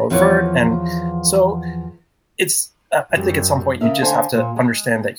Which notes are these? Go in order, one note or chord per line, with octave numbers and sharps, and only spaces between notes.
E2 F3 E4 B4 C#5
F#2 G3
C#3 A#4 E5 F5
D3 C5 F5 G#5
A#2
G#3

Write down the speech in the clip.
overt. And so it's I think at some point you just have to understand that